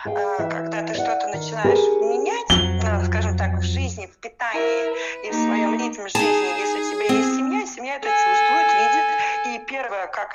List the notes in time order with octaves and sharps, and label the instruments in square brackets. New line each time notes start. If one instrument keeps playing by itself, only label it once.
[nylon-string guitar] G#4 F5 G5
E3 E5
D5 F#5
D#3
C#4 G4 G#4 A#4 B4
[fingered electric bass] F2 F3 F#3 [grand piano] G7
[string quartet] E4 A#4
B4
A#3 D#4 G4
[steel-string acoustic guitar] D#4 A5 [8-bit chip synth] G#4
[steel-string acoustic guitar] C4
[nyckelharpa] A4 G#5